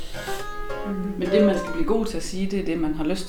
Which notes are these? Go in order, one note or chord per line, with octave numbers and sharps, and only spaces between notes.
F3 G#3 D#4 G#4
G4
G#4
F3 G#3 C#4
A#2 G3 C#4 G#4
C5
C5
A#4